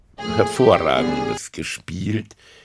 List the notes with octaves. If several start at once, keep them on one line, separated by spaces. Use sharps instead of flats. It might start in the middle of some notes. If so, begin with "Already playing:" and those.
A#2 F3 A3 G#4
G4
D3 G3 B3 G#4